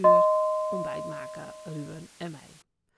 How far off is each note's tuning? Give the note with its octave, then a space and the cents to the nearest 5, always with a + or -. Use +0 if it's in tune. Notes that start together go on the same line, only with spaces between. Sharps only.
D#5 +0 C6 -20